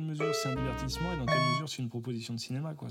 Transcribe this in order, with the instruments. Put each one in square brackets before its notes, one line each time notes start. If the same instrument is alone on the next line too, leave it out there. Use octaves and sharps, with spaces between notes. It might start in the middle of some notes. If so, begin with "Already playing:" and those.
[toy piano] G#4 A4 [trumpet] E5
[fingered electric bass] B1 C#4 [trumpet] D#4
[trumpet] A#4
[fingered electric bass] D#3 [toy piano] D#5 E5 [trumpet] C#6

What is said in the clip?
mesure c'est un divertissement et dans quelle mesure c'est une proposition de cinéma quoi.